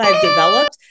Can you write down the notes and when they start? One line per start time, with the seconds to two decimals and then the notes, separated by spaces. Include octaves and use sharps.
0.04 D5
0.14 D#5
0.24 D5